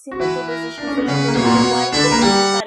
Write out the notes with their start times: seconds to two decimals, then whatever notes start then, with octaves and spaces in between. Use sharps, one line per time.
0.12 F#4
0.20 E3 E4 B4
0.48 A#4
0.78 D4
0.87 C#4
0.98 B3
1.07 C#3 C#4 B4
1.28 A#3
1.35 B2 B3 C#5
1.44 A#2 A#3
1.54 B2 B3
1.92 D3 D4 E5
2.04 B4
2.11 A#3 A#4
2.22 G3 G4 F#5